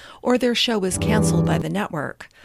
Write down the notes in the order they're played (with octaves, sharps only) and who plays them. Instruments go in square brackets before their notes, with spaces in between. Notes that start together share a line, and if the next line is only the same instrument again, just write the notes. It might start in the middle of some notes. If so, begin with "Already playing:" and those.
[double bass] E2 G2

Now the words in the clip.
or their show was canceled by the network,